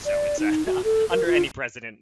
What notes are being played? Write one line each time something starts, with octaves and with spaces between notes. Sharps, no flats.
D5
D#4
F#4
A4
A#4
F4